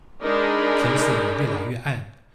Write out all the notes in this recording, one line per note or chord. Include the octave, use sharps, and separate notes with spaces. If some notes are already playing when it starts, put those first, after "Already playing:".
G#3 D4 D#4 G#4 A#4 B5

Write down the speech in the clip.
天色越来越暗，